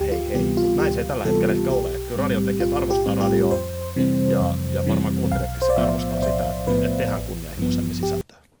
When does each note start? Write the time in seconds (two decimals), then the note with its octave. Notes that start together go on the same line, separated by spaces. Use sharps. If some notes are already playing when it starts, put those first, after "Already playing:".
Already playing: D2 G4
0.12 F4
0.34 C3 E3 G3 B3 G4
0.57 F4
0.80 D2 G4
1.25 C3 E3 G3 B3 A4
1.70 B1 G4
2.15 A2 G3 C4
2.60 B1 F4
2.90 G4
3.06 A2 G3 C4
3.21 G4
3.51 F2 C5
3.96 C3 E3 G3 C4
4.41 F2
4.87 C3 E3 G3 C4
5.32 B1 F5
5.62 C5
5.70 D5
5.77 A2 F3 B3 E5
6.22 B1 C5
6.67 A2 F3 B3 B4
7.13 A1
7.57 G2 F3 B3
8.03 G4